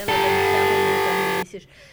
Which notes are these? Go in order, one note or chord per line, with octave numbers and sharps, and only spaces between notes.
G4 A4